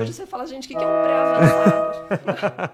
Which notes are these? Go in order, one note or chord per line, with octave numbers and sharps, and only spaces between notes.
E3 D#5